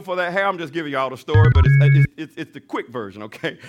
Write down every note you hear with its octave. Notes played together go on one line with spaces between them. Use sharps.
G#2
B2
E2
C#3